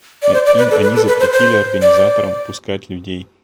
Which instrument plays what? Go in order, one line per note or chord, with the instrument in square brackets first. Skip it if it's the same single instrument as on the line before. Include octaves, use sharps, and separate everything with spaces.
[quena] D5
C5
D5
B4
A4
B4
A4
B4
C5
C5
D5